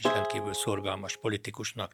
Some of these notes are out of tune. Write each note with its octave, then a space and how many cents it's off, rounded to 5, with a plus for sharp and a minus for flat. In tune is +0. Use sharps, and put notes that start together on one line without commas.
G#4 +0 C5 -5 E5 +0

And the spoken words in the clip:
és rendkívül szorgalmas politikusnak